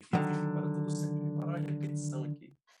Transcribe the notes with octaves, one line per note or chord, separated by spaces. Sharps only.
D3 D#3 F#3